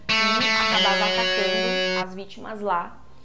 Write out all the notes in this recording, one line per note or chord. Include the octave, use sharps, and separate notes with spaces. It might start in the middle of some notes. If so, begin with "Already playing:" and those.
A3
A3
F#3